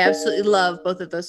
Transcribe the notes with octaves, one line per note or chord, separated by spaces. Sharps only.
D4 A#4 D#5 E5